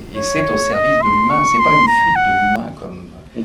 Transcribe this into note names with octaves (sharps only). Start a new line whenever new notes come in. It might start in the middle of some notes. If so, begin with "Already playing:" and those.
C#5
D#5
C6
C#6
C6
A#5
F#5